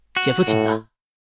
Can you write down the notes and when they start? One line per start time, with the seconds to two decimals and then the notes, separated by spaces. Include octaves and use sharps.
0.17 F#4
0.47 A2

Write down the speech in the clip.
：“姐夫请的。